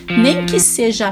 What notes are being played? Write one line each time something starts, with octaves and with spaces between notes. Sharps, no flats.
F3